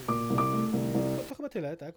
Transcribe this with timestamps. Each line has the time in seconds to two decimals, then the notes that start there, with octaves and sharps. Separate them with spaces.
0.08 A#2 D6
0.30 C2
0.38 D6
0.52 A3
0.73 C2
0.95 C2